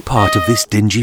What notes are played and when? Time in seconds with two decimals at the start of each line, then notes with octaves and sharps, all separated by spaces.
0.17 D#5